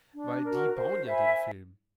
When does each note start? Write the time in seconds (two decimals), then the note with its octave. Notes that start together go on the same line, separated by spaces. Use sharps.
0.14 D4
0.45 F#4 A#4
0.76 C5
1.07 E5 G#5 B5